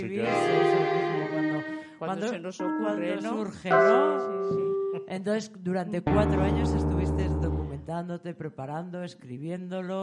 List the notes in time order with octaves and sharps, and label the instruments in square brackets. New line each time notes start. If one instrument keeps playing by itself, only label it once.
[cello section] D#3 F4 G4 G#4
D#4
[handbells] D#4
[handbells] G4 [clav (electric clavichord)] C5 E5 F#5
[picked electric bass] D#2 D3